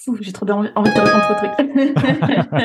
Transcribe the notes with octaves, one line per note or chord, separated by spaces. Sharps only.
G#5
D#5
G#5